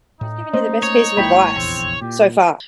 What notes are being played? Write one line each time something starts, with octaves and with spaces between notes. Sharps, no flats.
A2 D#4
A3 A#3 C#4 C5 D#5
C#5
G#1 G#3 A#3 E4 G5 B5
F1 A#1 E2 C4
A#2 G4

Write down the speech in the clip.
Who's given you the best piece of advice so far?